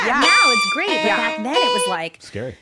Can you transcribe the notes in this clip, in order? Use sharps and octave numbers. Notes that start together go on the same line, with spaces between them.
D6
D#4
B4